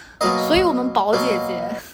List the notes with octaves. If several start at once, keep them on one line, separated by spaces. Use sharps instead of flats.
B2 F#3 A#3 D#5
B2 F#3 A#3